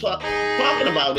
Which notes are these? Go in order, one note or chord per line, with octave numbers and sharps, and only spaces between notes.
D#4 G#4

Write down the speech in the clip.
talk, talking about